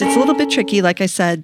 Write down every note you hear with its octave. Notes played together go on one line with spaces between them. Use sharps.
C#4 A4 A#4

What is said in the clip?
it's a little bit tricky, like I said,